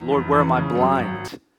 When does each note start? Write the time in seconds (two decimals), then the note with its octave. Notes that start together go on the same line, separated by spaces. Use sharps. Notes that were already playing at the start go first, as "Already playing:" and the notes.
Already playing: E2
0.10 F1
0.32 E3
0.53 C#3
0.75 F#2
0.97 G#1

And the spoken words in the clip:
Lord, where am I blind?